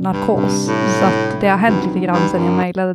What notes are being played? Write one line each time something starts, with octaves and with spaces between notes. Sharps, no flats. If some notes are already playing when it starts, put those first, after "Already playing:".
Already playing: C3 D4
G2
G2 C3 G3 D4
A2
G2 D3 F#3 C4 D#4 F#4
G2
F#2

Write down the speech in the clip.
narkos. Mhm. Så att det har hänt lite grann sedan jag mejlade